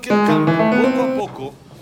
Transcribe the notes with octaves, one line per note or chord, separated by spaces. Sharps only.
G#3
D#3
E3
A3
B3
C4